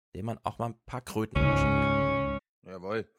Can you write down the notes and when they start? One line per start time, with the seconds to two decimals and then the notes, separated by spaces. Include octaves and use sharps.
1.36 C#2 G#2 C#4